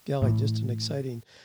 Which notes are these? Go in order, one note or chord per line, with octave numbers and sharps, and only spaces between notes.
A2 E3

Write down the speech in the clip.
Golly, just an exciting